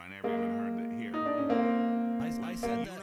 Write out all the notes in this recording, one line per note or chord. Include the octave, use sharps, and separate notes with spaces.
G#3 A#3
D#4
D4
C#4
A#3 C4
A#3